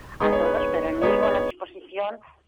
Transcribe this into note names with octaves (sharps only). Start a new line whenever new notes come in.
G#3 B3 D#4
C#5
B4
C#5
G#3 B3 D#4 C#5
C#5